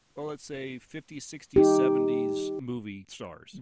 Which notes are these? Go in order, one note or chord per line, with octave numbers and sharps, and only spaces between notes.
D#4 G4